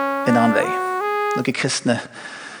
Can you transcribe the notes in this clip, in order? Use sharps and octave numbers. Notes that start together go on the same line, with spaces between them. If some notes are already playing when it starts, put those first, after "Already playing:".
Already playing: C#4
D4
F#4
G#4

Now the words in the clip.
en annen vei. Noen kristne